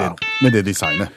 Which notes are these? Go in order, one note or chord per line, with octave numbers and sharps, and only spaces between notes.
A4
C#5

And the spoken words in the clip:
det, med det designet.